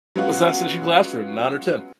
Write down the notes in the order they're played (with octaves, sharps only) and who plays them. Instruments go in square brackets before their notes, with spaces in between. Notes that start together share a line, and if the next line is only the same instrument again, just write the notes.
[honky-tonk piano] F#3 G#3 B3 C#4 F4 F#4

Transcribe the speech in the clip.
Assassination Classroom, nine or ten.